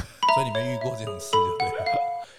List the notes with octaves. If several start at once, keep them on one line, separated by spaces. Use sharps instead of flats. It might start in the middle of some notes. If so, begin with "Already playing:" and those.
B5
E5 A#5
C#5
E5
G#4
A4 B5
F#5
F5